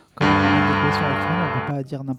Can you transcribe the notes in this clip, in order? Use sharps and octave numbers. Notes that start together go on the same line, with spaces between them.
D2 G2